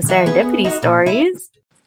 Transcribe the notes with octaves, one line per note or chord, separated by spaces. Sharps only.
E3 F#4
B3 G#4 B4
D#4 F#4
A#2
E4